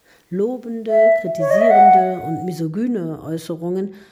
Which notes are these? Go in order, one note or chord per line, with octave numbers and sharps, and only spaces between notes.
E5
C#5
D#5
E5
F#5